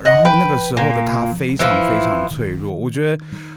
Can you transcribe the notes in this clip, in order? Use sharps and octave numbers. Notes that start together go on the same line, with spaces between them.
D#5 F#5
B4 G5
A#2 A#3
E3 F3 E4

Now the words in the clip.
然后那个时候的他非常非常脆弱，我觉得。